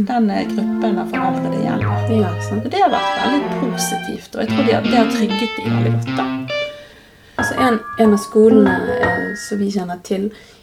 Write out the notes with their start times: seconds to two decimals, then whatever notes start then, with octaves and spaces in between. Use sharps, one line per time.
0.23 A3 F4
1.14 B2 E3 C4 E4
1.81 G#2 D#5 A#5
2.92 D4 G4 B5 E6 G#6 B6
3.37 F3 F#3 A3 A#3 F#4
3.76 G5
4.48 A2 A3
4.84 A#3 D#4
5.31 A4
5.65 A#2
6.07 C3
6.50 D5
7.39 G#6
7.57 D6
8.05 C#6
8.51 C4
8.66 G#6
8.87 B4
9.03 A#6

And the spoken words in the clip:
Den eh, gruppen av foreldre det gjelder. Ja, sant. Så det har vært veldig positivt, og jeg tror det, det har trygget de veldig godt. da. Altså en, en av skolene eh, som vi kjenner til,